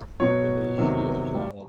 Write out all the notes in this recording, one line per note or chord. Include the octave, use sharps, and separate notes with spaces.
B2 F#3 C#5
E2 C3 D#3 F#3
G3